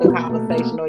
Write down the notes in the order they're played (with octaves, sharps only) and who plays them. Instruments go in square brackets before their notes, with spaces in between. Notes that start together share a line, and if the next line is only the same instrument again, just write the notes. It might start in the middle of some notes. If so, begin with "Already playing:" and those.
Already playing: [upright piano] B3
[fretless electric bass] B2 [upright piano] A#3
[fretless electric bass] B2 [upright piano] A3
[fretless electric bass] B2 [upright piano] A#3